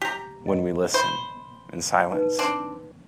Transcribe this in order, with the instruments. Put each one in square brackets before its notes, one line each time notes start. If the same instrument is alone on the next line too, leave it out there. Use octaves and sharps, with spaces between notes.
[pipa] G4 A#5
[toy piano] D#5
[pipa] C5 [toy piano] B5
[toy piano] D#4 B4
[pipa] C4 D4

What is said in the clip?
when we listen in silence.